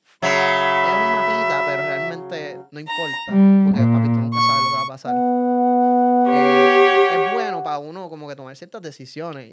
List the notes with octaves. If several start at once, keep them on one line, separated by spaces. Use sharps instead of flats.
C#3 F#3 E5 B5
A#5
G3
A#2
C#6
B3 F#5
G4 C#5